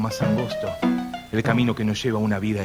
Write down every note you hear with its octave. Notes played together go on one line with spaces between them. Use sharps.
C5
C#3 E3 G#3 C#5
D5
D#5
E5
F#3 B3 E4 F5
F#5
F5
C#3 E3 A3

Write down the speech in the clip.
más angosto, el camino que nos lleva a una vida